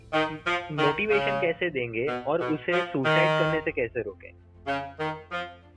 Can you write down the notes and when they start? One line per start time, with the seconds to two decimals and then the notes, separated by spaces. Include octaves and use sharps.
0.13 D#3
0.46 F3
0.78 D#3
1.11 C#3
2.08 B2
2.40 B2
2.72 F3
3.05 D#3
4.67 C#3
4.99 D#3
5.32 F3